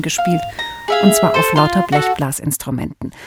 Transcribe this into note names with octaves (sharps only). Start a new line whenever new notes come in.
F5
A#5
G#4 E5 F5
A4 C5
F4 C6
F#4 A4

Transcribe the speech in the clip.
gespielt. Und zwar auf lauter Blechblasinstrumenten.